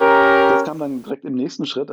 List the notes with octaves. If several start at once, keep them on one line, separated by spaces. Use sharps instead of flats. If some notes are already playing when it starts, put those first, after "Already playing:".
Already playing: C#4 G4 A#4